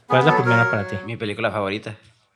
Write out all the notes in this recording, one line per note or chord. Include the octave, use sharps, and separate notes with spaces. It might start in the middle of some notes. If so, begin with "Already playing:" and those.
B3 G#4
F#3 A4
F#3 A#4
F#3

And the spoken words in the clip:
¿Cuál es la primera para ti? Mi película favorita.